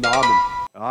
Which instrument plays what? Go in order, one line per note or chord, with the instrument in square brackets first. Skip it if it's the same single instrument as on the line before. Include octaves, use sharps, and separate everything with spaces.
[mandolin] F5
D6
B5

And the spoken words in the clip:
Namen. Ja,